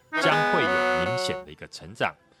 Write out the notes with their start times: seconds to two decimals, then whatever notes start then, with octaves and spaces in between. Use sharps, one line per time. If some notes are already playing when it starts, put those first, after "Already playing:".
0.13 E3 D#4
0.22 F#3 C#4
0.31 G#3 B3
0.61 E3
0.67 F#3
1.05 F#3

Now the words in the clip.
将会有明显的一个成长。